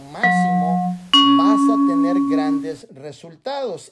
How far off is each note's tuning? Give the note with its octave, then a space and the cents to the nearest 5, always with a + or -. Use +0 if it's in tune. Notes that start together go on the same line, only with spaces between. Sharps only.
F#3 -45
C#4 +15